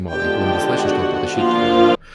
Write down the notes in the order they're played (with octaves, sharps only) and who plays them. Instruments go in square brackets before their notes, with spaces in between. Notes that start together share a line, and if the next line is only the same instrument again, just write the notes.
[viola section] D3 F3 G#3 B3 D4 G4 G5
G4 G5
F#4 F#5
F3 A#3 D4 F4 F5